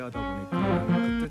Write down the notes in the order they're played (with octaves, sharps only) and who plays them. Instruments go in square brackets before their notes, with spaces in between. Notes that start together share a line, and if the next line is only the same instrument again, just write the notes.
[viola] C#4
[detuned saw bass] F3 [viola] C4
[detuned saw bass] G3
F3
[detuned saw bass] F3 [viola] A#3